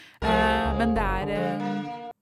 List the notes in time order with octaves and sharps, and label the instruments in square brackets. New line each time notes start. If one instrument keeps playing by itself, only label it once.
[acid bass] C2 [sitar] F3 G#4 A#4
[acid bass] C#2
F#1
D3
[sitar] F3
A#3